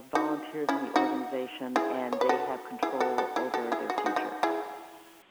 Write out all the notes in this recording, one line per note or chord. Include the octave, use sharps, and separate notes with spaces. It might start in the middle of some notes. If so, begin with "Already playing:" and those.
D#4 F#4
C#4 E4
D#4 F#4
E4 G#4
C#5
B4
F#4 A4
E4 G#4
F#4 A4
F#4 A4
E4 G#4
F#4 A4
E4 G#4
F#4
G#4
D#4 F#4
D#4 F#4
E4 G#4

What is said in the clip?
volunteers in the organization and they have control over their future.